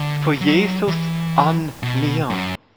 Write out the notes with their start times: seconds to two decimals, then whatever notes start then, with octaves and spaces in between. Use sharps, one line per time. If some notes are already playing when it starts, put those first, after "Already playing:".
Already playing: D3
0.41 F#3
0.88 E3
1.83 B2
2.30 F#2